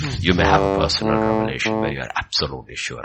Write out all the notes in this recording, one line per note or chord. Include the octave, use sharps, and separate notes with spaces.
G2
A2
A2